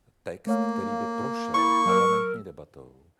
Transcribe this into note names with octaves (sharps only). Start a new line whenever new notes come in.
A3 A#3 C#5 F5
E4 B5 C#6 A6
F#3 A#4 E6